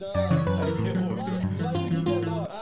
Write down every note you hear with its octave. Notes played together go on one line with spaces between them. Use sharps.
F#2 D5
C#3 E3 C#5
F#2 B4
C#3 E3 A#4
A2
F#3
A2
F#3
G2
E3
G2 F4
E3
G#2 F4
E3